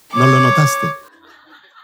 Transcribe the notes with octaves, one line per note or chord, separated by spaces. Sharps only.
C#5 D6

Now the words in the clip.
¿No lo notaste?